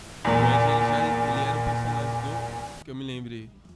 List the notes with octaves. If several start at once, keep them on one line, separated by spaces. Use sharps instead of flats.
E2 A#2